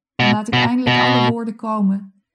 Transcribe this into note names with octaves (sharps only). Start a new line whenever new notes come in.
B2
B2
B2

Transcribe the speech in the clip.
Dan laat ik eindelijk alle woorden komen.